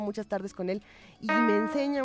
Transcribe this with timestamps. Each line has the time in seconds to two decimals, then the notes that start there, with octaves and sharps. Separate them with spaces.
1.29 D#4